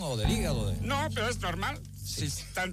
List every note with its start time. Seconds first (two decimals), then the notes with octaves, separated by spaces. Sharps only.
0.24 G1 A3